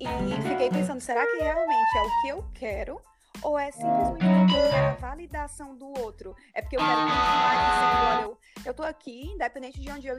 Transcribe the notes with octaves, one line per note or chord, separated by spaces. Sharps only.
C2 A2 B3 D#5 A#5
D2 G3
C#3 G#3 A3 A4
D4 E4 F#4 F5 F#5
F#3 G3 B4 C#5
A#4
D#5
E5
A5
B5
A#5
C3 D#3 A#3
F#3 C#4 D#4 E4
C#4 D4 B5
C#2 C#5 D#5
D#3 A5
B3 G#4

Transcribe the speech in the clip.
E fiquei pensando, será que realmente é o que eu quero? Ou é simplesmente porque eu quero a validação do outro? É porque eu quero continuar dizendo, olha, eu, eu tô aqui, independente de onde eu